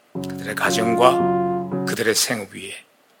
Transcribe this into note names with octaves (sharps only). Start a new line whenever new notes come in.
F#2 C#3 F#3
F#2 C#3 F#3 F4
F#2 C#3 F#3
C#3 F#3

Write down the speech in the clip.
그들의 가정과 그들의 생업 위에